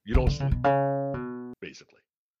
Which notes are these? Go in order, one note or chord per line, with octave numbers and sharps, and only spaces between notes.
D3
D3
C#3
B2
C#3
B2